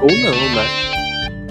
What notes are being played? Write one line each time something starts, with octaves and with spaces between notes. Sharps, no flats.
C#5
A3
C4
G5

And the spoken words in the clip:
Ou não, né?